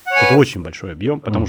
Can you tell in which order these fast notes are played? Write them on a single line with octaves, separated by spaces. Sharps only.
F#5 C#5 G#5 B4